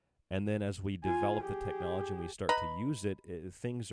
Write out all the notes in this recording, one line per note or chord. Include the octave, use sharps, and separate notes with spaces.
F4 G#5
G4 G#4
B4 D#5 A#5 B5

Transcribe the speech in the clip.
And then as we develop the technology and we start to use it, it, things